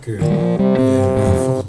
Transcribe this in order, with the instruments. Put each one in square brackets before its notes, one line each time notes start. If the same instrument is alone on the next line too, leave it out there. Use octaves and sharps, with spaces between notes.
[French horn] A#2 [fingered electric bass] D#3
[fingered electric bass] G3
F3
[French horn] C3 [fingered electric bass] G3
[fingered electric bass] C4
G#2
F2